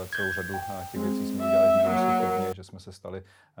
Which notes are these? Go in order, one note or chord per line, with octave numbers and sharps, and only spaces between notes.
G6 G#6
G5
G#3 C4
E5
F#3 A#3
A#4